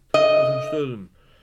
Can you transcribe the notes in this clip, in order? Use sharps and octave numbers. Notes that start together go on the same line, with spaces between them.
D#5